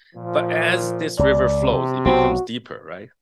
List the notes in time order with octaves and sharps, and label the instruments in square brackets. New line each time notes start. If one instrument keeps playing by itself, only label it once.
[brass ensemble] A#2 F3
[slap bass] C#2 [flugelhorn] D5
[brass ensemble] C3
[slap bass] B1 B3 [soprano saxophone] C4 [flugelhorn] F#4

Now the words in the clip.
But as this river flows, it becomes deeper, right?